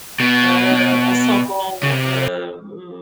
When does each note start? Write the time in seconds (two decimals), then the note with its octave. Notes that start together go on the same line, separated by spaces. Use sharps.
0.20 B2
1.83 C#3
1.91 C3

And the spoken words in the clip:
e, osobą e,